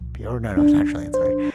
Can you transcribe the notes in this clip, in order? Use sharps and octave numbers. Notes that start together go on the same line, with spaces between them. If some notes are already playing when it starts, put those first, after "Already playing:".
Already playing: C2 A#2 F3
D4
C5